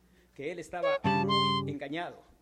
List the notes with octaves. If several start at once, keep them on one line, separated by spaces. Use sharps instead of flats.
C#5
G2 C#3 G3 A5
C6